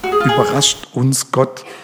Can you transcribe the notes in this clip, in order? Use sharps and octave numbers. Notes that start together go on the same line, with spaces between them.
F#4
G#4
F4
G#4